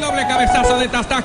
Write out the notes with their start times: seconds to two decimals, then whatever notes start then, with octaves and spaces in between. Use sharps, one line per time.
0.09 F#5
0.22 G#5
0.36 F#5
0.50 F#5
0.64 B4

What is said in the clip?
Doble cabezazo de Tastás.